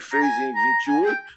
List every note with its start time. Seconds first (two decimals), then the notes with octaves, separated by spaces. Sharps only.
0.13 A#5
0.22 G#5
0.56 A#5
0.88 G#5
1.05 G5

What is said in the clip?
fez em 28,